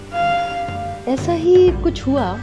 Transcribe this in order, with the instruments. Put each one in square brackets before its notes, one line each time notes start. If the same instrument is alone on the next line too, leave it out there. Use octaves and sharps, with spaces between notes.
[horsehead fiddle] F5